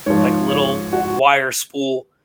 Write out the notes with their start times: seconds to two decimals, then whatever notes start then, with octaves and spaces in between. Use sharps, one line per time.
0.06 G#2 F3 C#5
0.50 C#5
0.93 F#4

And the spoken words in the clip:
like a little wire spool,